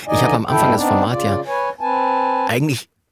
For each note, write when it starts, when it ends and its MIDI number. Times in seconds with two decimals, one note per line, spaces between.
0.08 0.34 50
0.08 0.34 52
0.08 0.34 63
0.08 0.34 74
0.08 0.34 75
0.08 0.34 80
0.49 0.75 43
0.49 0.75 47
0.49 0.75 64
0.49 0.75 69
0.49 0.75 79
0.76 1.03 59
0.76 1.03 60
0.76 1.03 62
0.76 1.03 63
0.76 1.03 74
1.10 1.40 49
1.10 1.40 65
1.10 1.40 74
1.47 1.69 71
1.47 1.69 73
1.47 1.69 80
1.81 2.46 60
1.81 2.46 71
1.81 2.46 80
1.81 2.46 81